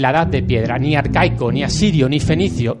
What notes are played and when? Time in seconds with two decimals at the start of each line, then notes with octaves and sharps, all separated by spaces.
0.23 D#1 A#1 F#2 F#3
0.64 E1 B2 E3 D4
1.04 A#1 A#2 G#3 C4
1.48 D2 F#3
1.70 A1 D#3
2.22 E1 G#2 E3 B3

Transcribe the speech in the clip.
la edad de piedra, ni arcaico, ni asirio, ni fenicio,